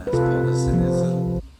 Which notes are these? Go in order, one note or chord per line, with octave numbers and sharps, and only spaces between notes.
B4
C3 F4 A4
C3
F3
F3